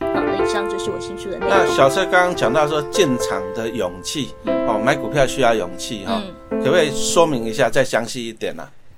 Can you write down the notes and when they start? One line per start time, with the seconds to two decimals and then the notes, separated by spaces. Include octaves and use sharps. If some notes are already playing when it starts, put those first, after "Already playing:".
0.01 E4 G4
0.14 D4 F4
0.22 A4
0.27 E4 G4
0.39 F4 A4
1.41 G4 A#4
1.54 F4 A4
1.69 F4
1.80 E4 G4
2.35 G4
2.43 F4 A4
2.94 A4 C5
3.20 A4 C5
4.47 C4 E4
6.51 A3 C4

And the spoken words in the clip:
好，那以上就是我新书的内容。那小车刚刚讲到说进场的勇气，嗯，哦，买股票需要勇气哈，可不可以说明一下，再详细一点呢？